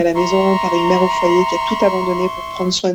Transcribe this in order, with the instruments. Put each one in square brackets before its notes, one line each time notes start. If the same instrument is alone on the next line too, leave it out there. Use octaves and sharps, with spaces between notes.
[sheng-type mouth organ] E5 C6 C#6 [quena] A#5